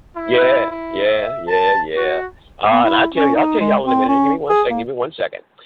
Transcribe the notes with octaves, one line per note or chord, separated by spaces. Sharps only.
E4
E4
E5
A5
F#4
B3
E4
C#4
D#4
G#3
C4
C#4
G#4
A#3